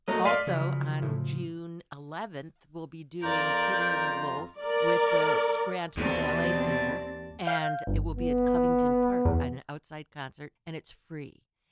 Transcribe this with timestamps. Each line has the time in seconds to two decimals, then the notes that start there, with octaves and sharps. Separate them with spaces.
0.08 F#3 A3 A4 A#4 D#5
0.25 D5 F5 C6 F6 B6 D#7
0.47 C#3 F3 F#3
1.02 A2
3.23 F2 F4 A#4 D5 A#5 G6
4.59 A#4 D5
5.97 D#2 B2 E3 C4 D5 A5
7.45 F5 G6
7.87 G1
8.16 B3
9.25 E2